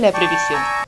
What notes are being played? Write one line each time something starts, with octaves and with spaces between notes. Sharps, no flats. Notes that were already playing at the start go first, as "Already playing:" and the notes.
D5 G5 A5 C#6
G#5 A#5 C#6 E6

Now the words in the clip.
la previsión.